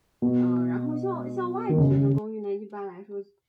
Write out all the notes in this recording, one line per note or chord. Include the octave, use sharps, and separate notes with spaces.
B2
D#3
C#3